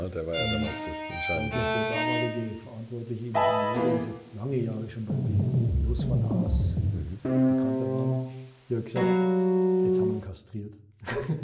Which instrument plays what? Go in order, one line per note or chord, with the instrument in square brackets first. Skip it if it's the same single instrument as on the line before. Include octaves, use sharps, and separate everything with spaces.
[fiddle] F5
D#4
G5
A3
D#4
[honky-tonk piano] B4 D#5 E5 G#5 A5 B5
E3 A#3 B3
[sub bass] C3
G2
B2
A#2
C#2
A#1
C3
A2
F3
B1
E2
G2
[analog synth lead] C3
[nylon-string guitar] F#3 G3 F#4 F5